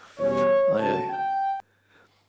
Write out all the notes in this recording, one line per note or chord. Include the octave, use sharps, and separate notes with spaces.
E2 B2 G3 C#4 C#5
D2 C#3 F#3 A5
G5